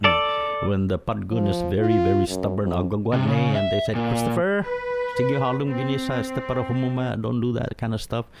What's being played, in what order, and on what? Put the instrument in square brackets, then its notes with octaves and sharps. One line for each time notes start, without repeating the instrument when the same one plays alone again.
[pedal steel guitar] A4 D5
[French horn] F3
F4
F#2
F2
[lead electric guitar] C3
C#3
E5
A#2
[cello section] B4
C4